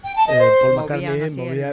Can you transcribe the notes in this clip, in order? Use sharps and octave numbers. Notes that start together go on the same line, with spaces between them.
G5
A5
D#5
C5